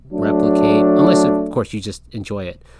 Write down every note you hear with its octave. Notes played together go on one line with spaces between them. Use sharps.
F#3 A3 D4